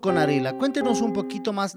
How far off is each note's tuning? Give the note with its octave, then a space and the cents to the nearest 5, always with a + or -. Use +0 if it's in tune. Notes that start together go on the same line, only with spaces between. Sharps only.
C4 +25 G4 -10
C4 -10 G#4 -40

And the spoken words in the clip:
con Arela? Cuéntenos un poquito más.